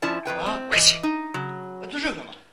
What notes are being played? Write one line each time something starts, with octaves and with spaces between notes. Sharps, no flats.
F2 F3 C#4 E4 D5 A5
F2 G#2 B4 G5
C4
E3 F3 D#5
D#4
C#3 F#3